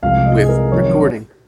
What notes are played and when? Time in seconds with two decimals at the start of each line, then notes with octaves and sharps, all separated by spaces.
0.02 C2 C3 F3 G#3 F5
0.25 D#5
0.43 G#4
0.49 A#4
0.72 F2 D#3 F#3 C#5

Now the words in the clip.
with recording,